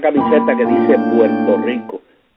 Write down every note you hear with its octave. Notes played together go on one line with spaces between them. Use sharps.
A#3 G5 B5
A2 D4 F4 G5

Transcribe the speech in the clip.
camiseta que dice Puerto Rico,